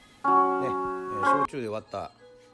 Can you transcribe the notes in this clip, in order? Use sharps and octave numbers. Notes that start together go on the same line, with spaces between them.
F#3 C#4
C#4 C5